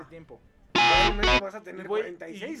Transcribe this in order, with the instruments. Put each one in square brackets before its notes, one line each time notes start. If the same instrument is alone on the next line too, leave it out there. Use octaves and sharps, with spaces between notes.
[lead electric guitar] F4 G#5
[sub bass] D1
[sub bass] F#1 [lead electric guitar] F#4 D#5